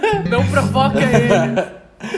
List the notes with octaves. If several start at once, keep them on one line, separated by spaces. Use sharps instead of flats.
E3
F3
G2 F#3
F#3
D3
G3
D3 G#3
D3 A3
A3
C#3 A#3
C#3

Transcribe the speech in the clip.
Não provoca ele!